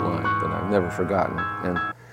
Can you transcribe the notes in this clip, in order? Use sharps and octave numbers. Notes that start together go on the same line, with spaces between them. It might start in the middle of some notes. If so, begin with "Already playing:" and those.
Already playing: G#2 E3 C#6
C#6 F#6
E6 G#6
E6 G#6